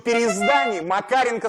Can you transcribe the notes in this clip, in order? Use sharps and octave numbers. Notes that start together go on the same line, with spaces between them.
F5
E5
F5